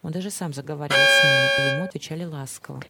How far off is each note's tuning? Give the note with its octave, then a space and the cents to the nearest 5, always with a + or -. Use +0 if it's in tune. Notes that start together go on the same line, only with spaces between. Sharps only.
C#5 +0 G5 +40